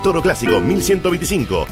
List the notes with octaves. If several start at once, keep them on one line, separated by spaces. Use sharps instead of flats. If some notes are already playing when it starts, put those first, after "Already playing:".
Already playing: G5 B5
C4 F4 A4